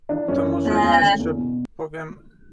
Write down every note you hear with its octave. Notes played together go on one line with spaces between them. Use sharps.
E3 D4
F#2 C#4
E3 C#4
E2
E2
D3
E2
B2